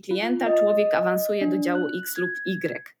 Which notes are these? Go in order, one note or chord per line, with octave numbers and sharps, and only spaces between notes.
F4
D#5
D4
F#6
G#6